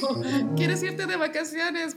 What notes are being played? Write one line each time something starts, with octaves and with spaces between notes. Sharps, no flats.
A#2
C4
C#4
A3
D#3